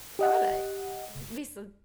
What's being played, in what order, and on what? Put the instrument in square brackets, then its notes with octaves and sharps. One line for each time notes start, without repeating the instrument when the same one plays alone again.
[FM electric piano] G4 D#5 F#5